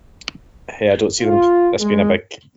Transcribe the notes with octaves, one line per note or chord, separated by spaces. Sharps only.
F4
G#3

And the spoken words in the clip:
yeah, I don't see them this being a big